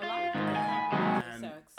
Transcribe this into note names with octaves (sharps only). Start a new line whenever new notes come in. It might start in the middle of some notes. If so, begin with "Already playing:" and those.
F4
G#2 D#3
G#5
B5
D#2 C3 D#3 F#3 G#3